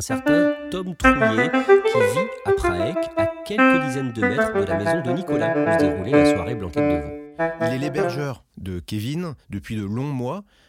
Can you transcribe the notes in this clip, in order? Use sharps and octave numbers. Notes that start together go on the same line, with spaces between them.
C4
D4
C4
A3
B3
C4
G4
A4
C5
B4
C5
G4
F4
E4
E4
E4
C4
B3
A3
G3
E3
E3
F3
D3
E3
D3
E3
D3
D3
D3
E3
E3
F3
G3
F3